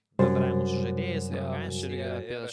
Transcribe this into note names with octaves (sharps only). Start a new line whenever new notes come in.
F#2 C3 G3 C5